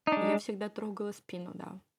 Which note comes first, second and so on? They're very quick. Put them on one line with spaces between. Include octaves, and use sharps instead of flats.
D#4 D4 G#3